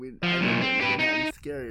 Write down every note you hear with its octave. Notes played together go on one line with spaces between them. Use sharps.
F3
B1 A#2
C4
G4 B4
D#4